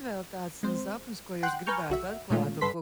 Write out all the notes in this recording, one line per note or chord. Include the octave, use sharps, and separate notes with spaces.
G#3 C4 C5
F#5 G5 C6 F#6
B4 G#5 A#5 C#6 F6 G6
B1 F#4 E5
A#2 D#3 G#3 A3 C#4 F4
G2 A4 B4 C6 B6